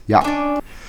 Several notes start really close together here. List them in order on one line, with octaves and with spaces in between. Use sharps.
C#4 D4 D5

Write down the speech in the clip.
Ja.